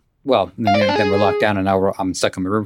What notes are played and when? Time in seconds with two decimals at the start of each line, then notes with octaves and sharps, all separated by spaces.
0.67 F5
0.74 D5
0.81 C5
0.88 D4
0.96 G#4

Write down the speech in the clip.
well, then you know, then we're locked down, and now I'm stuck in my room